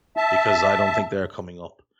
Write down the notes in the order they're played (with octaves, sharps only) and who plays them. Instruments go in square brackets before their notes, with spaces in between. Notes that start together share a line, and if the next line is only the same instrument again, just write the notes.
[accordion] E5 A5